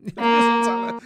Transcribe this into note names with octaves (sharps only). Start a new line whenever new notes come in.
A#3